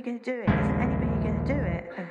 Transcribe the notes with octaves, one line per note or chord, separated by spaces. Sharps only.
A#1 D#2 C#3 G#3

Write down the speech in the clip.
going to do it? Isn't anybody going to do it? And